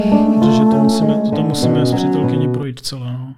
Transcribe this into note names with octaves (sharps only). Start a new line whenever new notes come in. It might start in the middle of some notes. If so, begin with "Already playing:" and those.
Already playing: G#3 A3
D4
F4
C#4
G#3
D3
B3
B2 C#4
F#3
B2